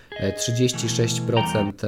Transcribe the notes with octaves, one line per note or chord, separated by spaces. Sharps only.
G#4 D#5
B2 E3 A3
E2 G3 A3 G5 A#5